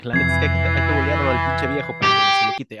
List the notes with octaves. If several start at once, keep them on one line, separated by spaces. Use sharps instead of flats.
F2 C3 E3 G#6 C7
G4